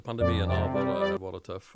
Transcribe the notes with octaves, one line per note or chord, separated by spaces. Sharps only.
F2 D5
C3 D5
G3 D5
D5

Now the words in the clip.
Pandemien har vært, vært tøff.